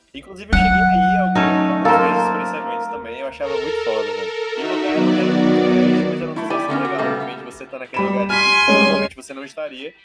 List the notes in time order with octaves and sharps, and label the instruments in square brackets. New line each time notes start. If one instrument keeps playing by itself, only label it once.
[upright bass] F#3 [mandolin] F#5
[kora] A3 C#4 D#4
[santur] A#3 A#4 [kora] A4 C5
[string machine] A4 A#4
D#4 F#4 E5
D#3 F#3 B3 F#4 D5
[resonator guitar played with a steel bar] A3 E4
E4 G4 D5 G#5
D3 B3 C#4 A#4
F#4
A#2 C#3 G3 A3 B3
[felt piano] G3 B5 E7
[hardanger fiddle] G#5 C6 [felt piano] F6 B6
[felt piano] G3 G#3 C#4